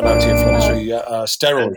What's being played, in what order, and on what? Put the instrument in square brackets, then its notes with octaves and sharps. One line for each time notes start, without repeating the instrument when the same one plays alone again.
[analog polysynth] B1 A#2 D7 [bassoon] D4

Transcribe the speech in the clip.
an anti-inflammatory, uh, uh, steroid.